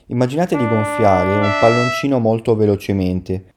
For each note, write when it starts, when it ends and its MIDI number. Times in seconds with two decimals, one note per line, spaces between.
0.54 1.88 62
1.44 2.01 76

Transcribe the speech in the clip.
Immaginate di gonfiare un palloncino molto velocemente.